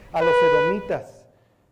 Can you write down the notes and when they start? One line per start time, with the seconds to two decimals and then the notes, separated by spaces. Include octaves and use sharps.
0.21 B4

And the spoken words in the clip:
a los edomitas.